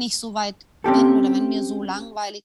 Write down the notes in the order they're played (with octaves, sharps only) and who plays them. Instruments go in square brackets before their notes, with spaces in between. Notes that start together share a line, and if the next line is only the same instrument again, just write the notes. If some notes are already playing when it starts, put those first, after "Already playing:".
[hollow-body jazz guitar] C4 C#4 G4 A4